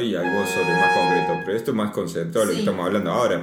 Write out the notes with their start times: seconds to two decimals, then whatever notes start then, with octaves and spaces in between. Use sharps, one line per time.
0.24 F#3 A#4 G#5